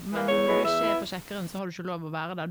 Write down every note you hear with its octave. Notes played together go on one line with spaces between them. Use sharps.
E3 A#3
E2 C#5
B2 G#3 B3 E4
E2 E5
B3 E4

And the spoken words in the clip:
Men når du ikke er på sjekkeren, så har du ikke lov å være der.